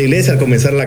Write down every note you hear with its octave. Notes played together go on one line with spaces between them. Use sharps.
C3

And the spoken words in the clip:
iglesia al comenzar la